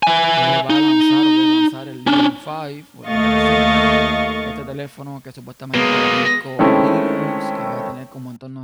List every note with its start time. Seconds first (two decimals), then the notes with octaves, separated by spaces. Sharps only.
0.03 E5 G#5
0.70 D#4
2.07 C#4 D4
3.09 D#2 A3 D#5 F5 C#6 A6
5.74 F#3 G#3 A#3 B3 D#6
6.59 D#3 G#3 A3 C4 C#4 E4